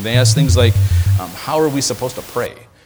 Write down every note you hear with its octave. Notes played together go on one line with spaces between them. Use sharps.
A#2
A2
D#3
F2
G2
G2
F2
G2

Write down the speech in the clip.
They asked things like, um, How are we supposed to pray?